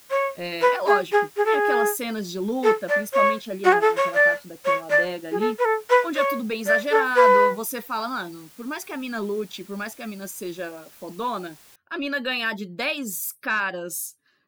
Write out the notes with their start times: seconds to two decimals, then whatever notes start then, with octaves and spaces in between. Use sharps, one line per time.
0.10 C#5
0.61 B4
0.86 G#4
1.12 G#4
1.37 G#4
1.45 A4
1.54 G#4
2.63 A4
2.88 D5
3.13 C#5
3.64 F#4
3.72 G#4
3.81 A4
3.96 C#5
4.14 D5
4.65 C#5
4.89 D5
5.31 G#4
5.39 A4
5.59 B4
5.65 A4
5.90 B4
6.16 C#5
6.66 D5
6.91 A4
7.15 B4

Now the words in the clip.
É, é lógico, tem aquelas cenas de luta, principalmente ali na, naquela parte daquela adega ali, onde é tudo bem exagerado. Você fala, mano, por mais que a mina lute, por mais que a mina seja fodona, a mina ganhar de 10 caras